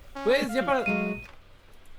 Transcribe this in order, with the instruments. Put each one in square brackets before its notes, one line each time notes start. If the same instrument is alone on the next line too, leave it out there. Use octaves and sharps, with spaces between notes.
[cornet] C#4
F5
[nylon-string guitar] F#3 G#3 A3 [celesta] D#7